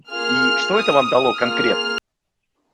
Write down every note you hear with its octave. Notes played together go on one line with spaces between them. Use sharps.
A#3 F4 G#4 F6
D#6
D#6
A#3 F4 G#4 F6